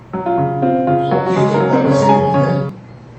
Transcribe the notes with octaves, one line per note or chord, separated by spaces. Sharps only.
F#3
F4
C#3
C4 F4
C#3 F4
F#3 F#4
F#4
C#3 G#3 G#4
A#3 A#4
F#3
C4 C5
C#3
C#4 C#5
A#5
C#4 G#4 G#5
C#3 C#4 C#5